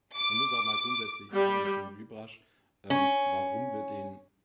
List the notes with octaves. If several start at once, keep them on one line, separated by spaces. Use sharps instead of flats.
D6
G3
C#4